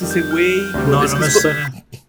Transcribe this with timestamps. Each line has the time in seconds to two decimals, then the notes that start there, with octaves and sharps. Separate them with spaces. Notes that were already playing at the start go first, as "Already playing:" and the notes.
Already playing: F2 D#3 G3
0.11 G6
0.31 F6
0.74 D2 C3 G3
1.16 G6
1.22 B6
1.26 G#6
1.37 G#6
1.48 B6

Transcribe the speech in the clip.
ese güey. No, no me suena.